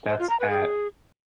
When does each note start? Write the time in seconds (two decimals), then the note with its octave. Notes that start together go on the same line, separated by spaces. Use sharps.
0.09 C5
0.19 F4
0.29 A#5
0.40 B4
0.50 G#4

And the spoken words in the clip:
That's at